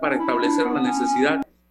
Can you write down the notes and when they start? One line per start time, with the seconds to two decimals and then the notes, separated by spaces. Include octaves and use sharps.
0.02 C#4
0.11 D4
0.20 E4
0.43 D4
0.65 B3
0.87 C#4
1.08 C#4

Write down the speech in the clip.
para establecer la necesidad